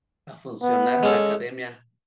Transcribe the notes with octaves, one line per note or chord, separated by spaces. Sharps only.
B3
G#3 C#4 A4